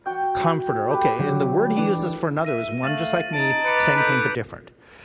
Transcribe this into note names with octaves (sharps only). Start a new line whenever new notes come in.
F#4 G5
A3 G4 B4
D3 F#3
E3 D4
E5 A#6 D#7
A3 F5 A6 D#7 F#7
D#4 A5 D7
B4 D6 C#7 D7
A4 G6 B6 D7